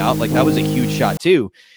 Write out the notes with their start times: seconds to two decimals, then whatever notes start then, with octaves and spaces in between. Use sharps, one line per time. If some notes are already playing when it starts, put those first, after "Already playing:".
Already playing: G#1 G#2 D#3
0.30 G#1 G#2 D#3